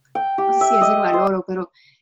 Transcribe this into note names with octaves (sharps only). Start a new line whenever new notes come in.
G5
G4
E5
D#5
C5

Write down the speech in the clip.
no sé si decir valoro, pero